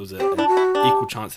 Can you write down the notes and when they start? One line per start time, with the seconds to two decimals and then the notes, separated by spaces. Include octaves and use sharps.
0.19 C4 G4
0.36 D4 E4
0.47 F#4
0.57 E4
0.75 D4 G4